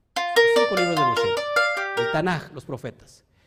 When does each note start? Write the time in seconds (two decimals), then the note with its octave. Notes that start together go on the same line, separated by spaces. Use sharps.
0.16 F4
0.36 A#4
0.56 D5
0.77 F5
0.97 F4
1.17 A#4
1.37 D5
1.56 F5
1.77 G4
1.97 A#4